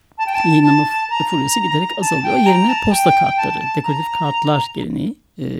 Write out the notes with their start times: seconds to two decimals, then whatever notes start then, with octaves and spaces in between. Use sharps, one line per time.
0.18 A5
0.26 G5
0.35 A5
0.64 A5
1.10 A#5
2.01 A5
2.23 G5
2.46 A#5
2.69 A5
2.92 G5
3.38 A5
3.83 A#5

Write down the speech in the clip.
yayınlama furyası giderek azalıyor. Yerine posta kartları, dekoratif kartlar geleneği